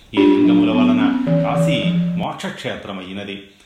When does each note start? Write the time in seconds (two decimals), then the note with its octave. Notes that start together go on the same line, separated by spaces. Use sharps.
0.17 D4 F4 G4
0.45 F#3
0.72 B3
1.00 C#4
1.27 E3
1.55 E3
1.82 F3